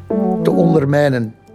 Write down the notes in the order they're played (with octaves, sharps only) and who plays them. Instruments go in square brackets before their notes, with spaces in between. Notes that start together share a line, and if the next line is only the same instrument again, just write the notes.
[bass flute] G3 [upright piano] A3
[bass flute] F#3
E3
[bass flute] F#3 [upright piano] C#4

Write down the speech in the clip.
te ondermijnen,